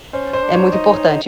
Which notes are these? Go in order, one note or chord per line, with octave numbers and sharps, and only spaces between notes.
C#4 C5
C5
D4
C#5
D#4 D#5
C#5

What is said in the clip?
é muito importante.